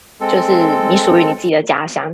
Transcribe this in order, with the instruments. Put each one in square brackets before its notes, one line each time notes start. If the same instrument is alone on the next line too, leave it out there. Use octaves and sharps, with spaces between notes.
[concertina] G#3 C4 A4